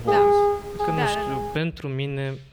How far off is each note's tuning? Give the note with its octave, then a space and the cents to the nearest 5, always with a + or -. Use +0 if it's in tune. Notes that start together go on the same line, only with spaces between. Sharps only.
G#4 -30
G#4 -15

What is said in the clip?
bonus. Adică, Da, nu da, știu, da. pentru mine,